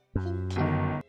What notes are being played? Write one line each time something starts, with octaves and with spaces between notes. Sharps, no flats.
F#2
G1 D#3